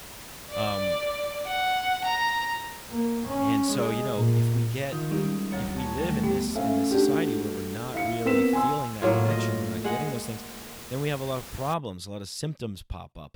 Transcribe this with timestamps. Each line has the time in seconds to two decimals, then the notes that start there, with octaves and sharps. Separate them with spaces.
0.50 D5
1.47 F#5
2.05 A#5
2.89 A#3
3.26 C#4
3.72 G#3
4.14 A#2
4.92 D#3 D#4 F4 G6
5.11 G3 G#3 C#4 D#4 E4
5.52 D2 F#3 C#5 A#5
5.77 C#4 A5
5.98 D3 D#3 F#3 G3 A3
6.23 A3 B3 G4
6.55 A3 C#4 E5 F5
6.91 A3 D4 F#4 G4
7.94 E4 F5 C#7
8.25 B3 C4 A#4 E6 B6 E7
8.53 G#5 C6 E6
9.02 A2 F#3 A#3 F4
9.25 F4 D#5
9.84 G#3 F#5